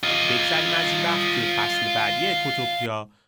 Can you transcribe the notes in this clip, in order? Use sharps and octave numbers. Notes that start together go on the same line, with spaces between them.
F4 D#5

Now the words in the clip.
بگذریم از این بحث توی فصل بعدی اکوتوپیا